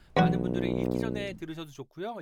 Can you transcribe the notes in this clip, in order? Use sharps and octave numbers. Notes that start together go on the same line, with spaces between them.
B1 E2 F#3 F#4